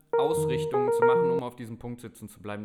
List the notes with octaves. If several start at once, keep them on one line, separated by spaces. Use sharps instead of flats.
A#4
F2 D#3
G#4
A#4
A#4
F3